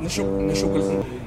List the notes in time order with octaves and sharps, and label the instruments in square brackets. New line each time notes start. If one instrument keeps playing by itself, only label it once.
[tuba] G2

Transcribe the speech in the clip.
Eine, Schok eine Schokolade.